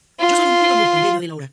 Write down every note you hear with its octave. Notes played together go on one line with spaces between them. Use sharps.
F4